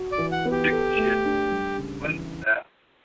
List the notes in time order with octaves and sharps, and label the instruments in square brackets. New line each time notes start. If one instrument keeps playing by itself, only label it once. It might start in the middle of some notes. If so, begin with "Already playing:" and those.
Already playing: [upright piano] F#4
[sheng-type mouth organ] D5
[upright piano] E3
[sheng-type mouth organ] F#5
[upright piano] B3
[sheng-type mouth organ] G4
[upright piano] A4
A3
D4
G3
C#3
E3